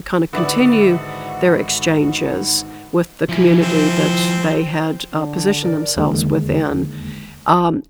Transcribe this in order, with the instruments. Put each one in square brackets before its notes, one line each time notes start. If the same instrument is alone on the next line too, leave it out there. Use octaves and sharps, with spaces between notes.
[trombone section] G#2 D#3 [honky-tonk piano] D3 E4 D5 [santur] B3 [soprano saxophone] F#4
[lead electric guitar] F3 E4
[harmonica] C4
[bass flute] D3
[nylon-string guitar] A#4 D5
[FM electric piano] E2 D3 D#3 G#3 A#3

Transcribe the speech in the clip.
kind of continue their exchanges with the community that they had uh, positioned themselves within um,